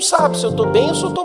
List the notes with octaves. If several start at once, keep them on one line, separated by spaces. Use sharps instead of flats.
F3 A4 C5
G1
G4 A#4
G2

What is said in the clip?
sabe se eu estou bem ou se eu estou